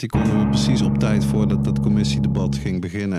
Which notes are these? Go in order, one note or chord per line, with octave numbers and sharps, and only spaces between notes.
C#2 A#2 D#3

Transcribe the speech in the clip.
Die konden we precies op tijd voordat dat commissiedebat ging beginnen.